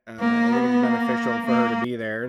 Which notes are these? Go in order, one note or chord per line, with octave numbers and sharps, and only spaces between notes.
A#3
B3
A#3
A#3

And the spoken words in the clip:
Uh, I think it's beneficial for her to be there.